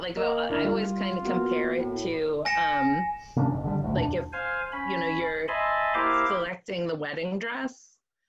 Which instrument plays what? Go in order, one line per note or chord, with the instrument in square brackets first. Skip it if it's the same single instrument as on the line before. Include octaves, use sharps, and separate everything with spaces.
[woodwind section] A#3 [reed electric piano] A#4 D#5
[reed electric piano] D2 D4 [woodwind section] E4 A#4
[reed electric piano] G3 [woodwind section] F4
[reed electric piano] A#3 B3 F#4
[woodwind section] A2
[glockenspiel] G#5 A#6 C#7 E7
[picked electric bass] C3 A#3 C#4 D4
F#1
D3 E3 G3
A1 D2
E2 B2 D4
[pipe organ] C5 F5 G#5
C#4 B5
D#5 E5 G#5 A5 B5 C6
A#3 E4 G4 C5 F5 D6